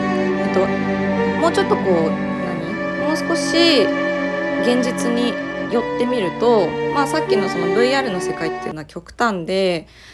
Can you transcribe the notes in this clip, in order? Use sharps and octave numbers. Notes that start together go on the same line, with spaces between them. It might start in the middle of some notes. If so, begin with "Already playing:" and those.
Already playing: F#2 D3 G3 B3 D4 F#4
G4
A#4
B4
C#5
C#3 F#3 C#4 E4 D5
D5
D3 A#3 D4 B4
A#4
G4
F#4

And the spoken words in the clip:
えっともうちょっとこう何？もう少し 現実に寄ってみるとまあさっきのその VR の世界っていうのは極端で